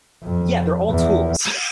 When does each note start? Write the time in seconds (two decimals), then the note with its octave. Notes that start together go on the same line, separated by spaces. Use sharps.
0.23 F2
0.90 E2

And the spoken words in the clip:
yeah, they're all tools.